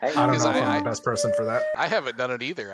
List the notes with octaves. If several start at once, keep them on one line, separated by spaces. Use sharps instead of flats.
D4
D#4
C4
D4
D5
D5
D#5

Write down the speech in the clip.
don't know if I, am the best person for that. I haven't done it either.